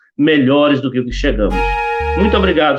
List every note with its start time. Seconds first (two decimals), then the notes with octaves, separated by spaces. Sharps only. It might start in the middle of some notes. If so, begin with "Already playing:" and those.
1.10 F#1
1.51 A#4 G#5
2.00 D2